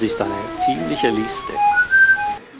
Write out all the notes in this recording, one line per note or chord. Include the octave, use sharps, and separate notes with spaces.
A#4
E4
F#5
E5
G#5
G4
C#6
G#5
F#6
G6
G#5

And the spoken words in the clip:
ist eine ziemliche Liste.